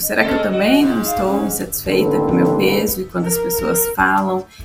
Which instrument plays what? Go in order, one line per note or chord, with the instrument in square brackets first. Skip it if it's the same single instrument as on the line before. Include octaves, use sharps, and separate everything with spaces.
[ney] D#5
[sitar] G#3 C#4 A4
F#4
G#2
[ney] F5
C#4
[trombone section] A1 D#2 D3 G3 C4 B4
[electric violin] A#4
A#4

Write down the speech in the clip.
Será que eu também não estou insatisfeita com o meu peso e quando as pessoas falam,